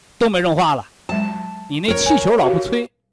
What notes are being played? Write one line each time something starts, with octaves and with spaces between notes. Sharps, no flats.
F#3 G#3 A5
A#4 C#5
G#5
F#4 G4 F5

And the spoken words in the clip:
动脉硬化了？你那气球老不吹，